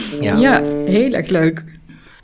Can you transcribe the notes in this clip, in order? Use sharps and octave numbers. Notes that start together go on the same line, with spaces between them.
D3